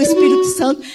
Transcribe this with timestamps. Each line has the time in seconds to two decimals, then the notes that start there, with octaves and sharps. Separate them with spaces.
0.02 D5
0.08 E4
0.15 F#4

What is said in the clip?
Espírito Santo,